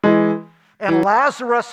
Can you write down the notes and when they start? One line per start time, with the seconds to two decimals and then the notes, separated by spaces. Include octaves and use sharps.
0.04 E3 G#3
0.88 E3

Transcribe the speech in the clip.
And Lazarus